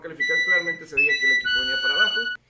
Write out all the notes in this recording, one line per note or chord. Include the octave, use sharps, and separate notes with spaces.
B6
E7
B6
F#6